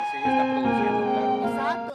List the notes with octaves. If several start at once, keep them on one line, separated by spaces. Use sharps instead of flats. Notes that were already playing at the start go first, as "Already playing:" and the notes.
Already playing: G#5
C4
A#3 G#5
G#3
A#3
C4 G5
A#3 F5